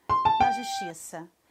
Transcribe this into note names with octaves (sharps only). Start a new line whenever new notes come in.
C6
A5
G5